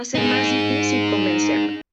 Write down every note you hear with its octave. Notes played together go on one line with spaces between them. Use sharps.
D#4 G#4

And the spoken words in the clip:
a ser más difícil convencerlo.